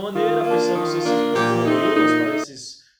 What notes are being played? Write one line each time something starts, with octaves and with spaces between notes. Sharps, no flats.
D#3 F4
A#3 D4
D#3
A#3 D4
A#2 G4
G4
A3 C4 D#4
D#4
A#2 D#4
A3 D#4